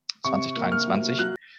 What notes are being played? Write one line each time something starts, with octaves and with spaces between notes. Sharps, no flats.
C3 C#6
A#3
F6
F#3
F#3 F#6